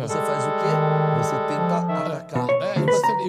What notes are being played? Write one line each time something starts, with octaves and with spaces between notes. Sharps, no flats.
G3 G#3 A4
D#3
F3
D#3 E5
B2
C#5
D2
B4
A#5